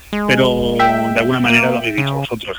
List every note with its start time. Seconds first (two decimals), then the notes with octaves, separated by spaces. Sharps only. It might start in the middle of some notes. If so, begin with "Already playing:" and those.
0.13 G#3
0.79 E5 G5
1.50 A#3
1.98 C#3